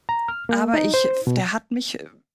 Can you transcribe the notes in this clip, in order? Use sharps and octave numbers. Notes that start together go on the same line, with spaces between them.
A#5
F6
A#3
D#4
C5
B2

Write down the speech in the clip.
Aber ich, der hat mich